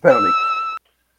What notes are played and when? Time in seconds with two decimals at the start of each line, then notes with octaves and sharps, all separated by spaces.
0.10 E6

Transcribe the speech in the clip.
penalty